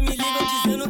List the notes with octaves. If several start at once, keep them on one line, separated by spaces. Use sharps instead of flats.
C4 C6